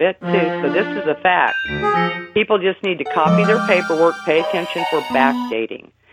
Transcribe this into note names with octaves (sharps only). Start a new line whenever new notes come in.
F3
D4
G6 D#7 F7
D2 B6 D7
G#4
F3 E6 A#6 C#7
A4 F#5
F3 G#3 D#5 D6 E6
G5 D6 F6 G6
C#5 D#5 G5 B5
F#5 A5 A#5 C#7 F7
B3 B5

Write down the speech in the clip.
it too. So this is a fact. People just need to copy their paperwork, pay attention for backdating,